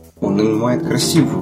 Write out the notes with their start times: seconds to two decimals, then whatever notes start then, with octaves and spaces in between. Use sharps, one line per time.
0.23 D3 F3
0.70 E3 G3
0.86 D3 F3
1.00 G2 A#2
1.16 A2 C#3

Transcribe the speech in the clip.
он нанимает красивую